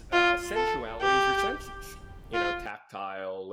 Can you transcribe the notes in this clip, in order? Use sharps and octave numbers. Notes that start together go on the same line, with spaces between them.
F4
A4
G4
F4